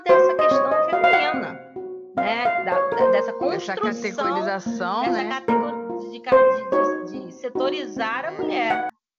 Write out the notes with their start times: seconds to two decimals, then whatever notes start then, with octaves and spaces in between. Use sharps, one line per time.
0.09 F#4 C5
0.39 D#5
0.51 C4 C#5
0.72 D#5
0.92 F#4 F5
1.04 F5
1.13 F#5
1.34 C4
1.76 F#4
2.17 C4 F5
2.45 F5
2.58 F#4
2.72 C#5
2.92 A#4
3.00 A#3 C5
3.41 F4
3.83 A#3
4.24 F4
4.66 A#3
5.07 F4
5.48 A#3 A#4
5.90 F4
6.32 C4 C5
6.72 D#4 F#4 C#5
7.14 C4
7.55 D#4 F#4
7.96 C4
8.39 D#4 F#4
8.70 F#5